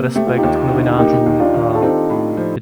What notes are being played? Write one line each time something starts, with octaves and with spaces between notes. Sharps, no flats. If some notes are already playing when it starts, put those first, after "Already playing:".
Already playing: C3 A#3
A3 G4
F4
D#4 G4
D#2
D3
A#3 D#4 G4
D#2
D4 F4
D#3
A4
C4 D#4 G4
A2
F3